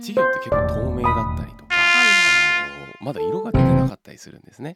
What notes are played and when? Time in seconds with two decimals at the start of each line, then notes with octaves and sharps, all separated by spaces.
0.17 C5
0.52 E1 D#2 A2 D5
1.04 B5 D#6
1.72 F4
3.17 A4
3.54 F#1 F2 C3 E3 C4